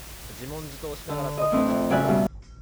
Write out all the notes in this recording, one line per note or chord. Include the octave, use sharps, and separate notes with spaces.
D3
D#5 D#6
A2 E3 C4 D4
F2
C#3 F#3 D5 E5 G#5 F#6
G2 B2